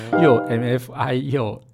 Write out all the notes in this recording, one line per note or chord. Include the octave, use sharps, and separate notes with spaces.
D#4 G4 B4 F5
F5